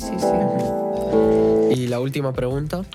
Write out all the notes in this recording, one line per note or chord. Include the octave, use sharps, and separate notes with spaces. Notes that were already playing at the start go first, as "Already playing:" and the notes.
Already playing: A3 C4 E4
E3 G3 B3
A2 E3 A3